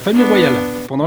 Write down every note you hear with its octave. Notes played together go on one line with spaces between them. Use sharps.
B3 D4